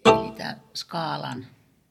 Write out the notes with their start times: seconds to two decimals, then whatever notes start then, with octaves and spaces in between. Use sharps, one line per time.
0.06 A3 E4 G4 A4 D#5